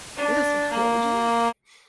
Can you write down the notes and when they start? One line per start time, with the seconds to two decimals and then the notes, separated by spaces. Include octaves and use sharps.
0.17 D4
0.71 A#3